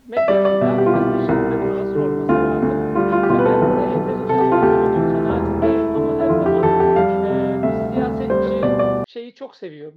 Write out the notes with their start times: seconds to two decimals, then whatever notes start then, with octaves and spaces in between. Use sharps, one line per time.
0.17 E5
0.28 G3 D5
0.45 D5
0.61 B2 E5
0.78 G4
0.86 F4
0.94 C2 G4
1.29 C2
1.62 G3
1.95 D3
2.29 D2 F4
2.62 D2
2.95 G3 F4
3.12 F4
3.23 G4
3.29 B2 F4
3.39 B4
3.45 A4
3.62 B1
3.95 B1
4.29 C3 A4
4.40 G4
4.52 F4
4.62 D2 G4
4.96 E3
5.29 E1
5.62 A3 E4
5.95 D3
6.21 E4
6.29 F2 F4
6.46 G4
6.63 F2 A4
6.80 G4
6.96 G3 F5
7.29 C3
7.63 D2 E5
7.96 D2
8.30 G3 C5
8.47 C5
8.63 B2 D5
8.79 D5